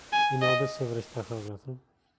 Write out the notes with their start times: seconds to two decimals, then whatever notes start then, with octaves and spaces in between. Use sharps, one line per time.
0.13 G#5
0.42 D#5